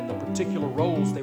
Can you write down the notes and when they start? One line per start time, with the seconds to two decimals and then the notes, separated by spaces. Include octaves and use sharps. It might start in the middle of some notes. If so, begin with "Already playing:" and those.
Already playing: C#4 E4
0.10 G2
0.26 G3
0.44 G3
0.61 B2
0.78 B2 D4 F#4
0.95 G3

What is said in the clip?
in the particular roles they